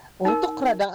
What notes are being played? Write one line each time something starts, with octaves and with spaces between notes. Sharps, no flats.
D#4 A#4